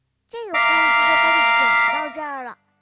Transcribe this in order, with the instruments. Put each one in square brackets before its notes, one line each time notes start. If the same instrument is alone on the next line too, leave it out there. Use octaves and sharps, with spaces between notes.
[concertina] E5 F5 A#5 D6